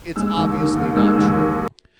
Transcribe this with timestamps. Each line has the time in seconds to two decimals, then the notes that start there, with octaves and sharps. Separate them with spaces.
0.16 G#3 E6
0.37 D#2
0.56 D#3
0.76 D#2
0.96 G#3 E6
1.18 D#2
1.38 D#3